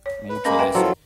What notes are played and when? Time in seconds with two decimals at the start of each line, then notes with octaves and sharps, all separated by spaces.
0.06 C#5
0.29 B4
0.45 G#3 A#3 C#4 A#4 B5
0.59 B4 E5 G5
0.75 F#3 E4 F4 A4 C5 D5